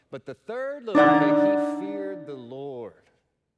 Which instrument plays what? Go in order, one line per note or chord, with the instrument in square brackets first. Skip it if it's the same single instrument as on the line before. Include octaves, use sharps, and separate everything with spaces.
[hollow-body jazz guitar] D4 D#4 D5 F#5